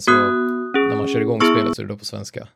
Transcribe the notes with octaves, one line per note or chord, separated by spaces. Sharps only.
B3 F#4 D#6 F#6
C#4 G#4
B3 E4 G#4 C#6 E6